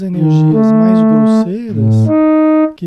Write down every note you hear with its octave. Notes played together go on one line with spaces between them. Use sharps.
D#3
A3
A2
D#4